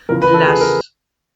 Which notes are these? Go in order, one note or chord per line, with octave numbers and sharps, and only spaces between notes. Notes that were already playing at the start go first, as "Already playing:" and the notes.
E2 C#3 F3 A#4
B4
A4
G#4
A#4